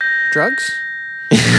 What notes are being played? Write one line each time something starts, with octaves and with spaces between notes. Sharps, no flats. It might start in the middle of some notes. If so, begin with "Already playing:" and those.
G6 A#6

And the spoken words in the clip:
Drugs.